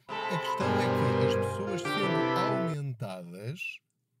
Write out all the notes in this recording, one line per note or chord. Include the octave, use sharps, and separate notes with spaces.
C3 G#3 A4 B5
G2 B2 G3 C4 A#4 C5 G#5
C5
F4
D3 G4 G5 D6
C3 E4 A4 B4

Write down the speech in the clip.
a questão é que as pessoas sendo aumentadas